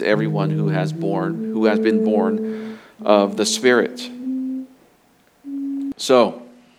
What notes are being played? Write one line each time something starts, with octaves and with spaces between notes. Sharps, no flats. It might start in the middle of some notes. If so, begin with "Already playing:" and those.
D#3
E3
A3
A3
B3
C4
C#4